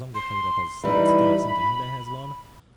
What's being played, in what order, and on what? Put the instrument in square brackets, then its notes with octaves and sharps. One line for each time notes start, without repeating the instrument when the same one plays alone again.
[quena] C6
[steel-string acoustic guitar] E3 G3 D#4 [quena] B5